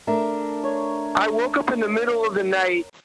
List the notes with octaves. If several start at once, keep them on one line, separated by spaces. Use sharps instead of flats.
A3 D4 A#4 E5
C#5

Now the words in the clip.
I woke up in the middle of the night,